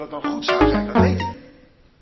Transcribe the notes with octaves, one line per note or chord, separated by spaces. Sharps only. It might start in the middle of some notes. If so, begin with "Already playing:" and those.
D4
F#4 D5 E5 F#5 C6 F6
G#1 D4 D#4 G#4 G#5
G#3
F#2 F#3 A3 A#3
A#5